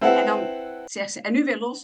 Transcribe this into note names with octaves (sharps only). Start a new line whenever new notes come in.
C4 E4 A4 B4 F#5